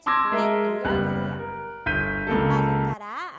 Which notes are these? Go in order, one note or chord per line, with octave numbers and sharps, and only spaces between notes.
A5 C6 D6 E6 G#6 A#6
G#3 A#4 E5
F#1 G3 B3 F#6
A#4
G1 G6 B6 D#7
C#2 A#3 A4